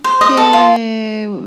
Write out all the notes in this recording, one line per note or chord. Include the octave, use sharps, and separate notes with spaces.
C5
D#5
A4
F4